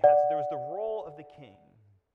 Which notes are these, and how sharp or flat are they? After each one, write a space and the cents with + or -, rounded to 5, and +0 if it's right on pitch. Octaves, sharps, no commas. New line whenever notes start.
D5 +0 F#5 +0